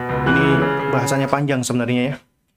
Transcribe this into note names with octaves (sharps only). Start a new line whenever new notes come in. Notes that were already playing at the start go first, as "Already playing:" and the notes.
Already playing: B2
C#2
E3 F#6
C#3
C#3
C#3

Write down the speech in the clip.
ini bahasanya panjang sebenarnya ya.